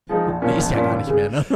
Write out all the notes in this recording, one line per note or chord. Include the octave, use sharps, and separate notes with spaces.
F3 G#3 D#4
A#1
A#2 F3 A#3 C#4
A#1
A#2 F3 A#3 C#4
D#2
C#3 G#3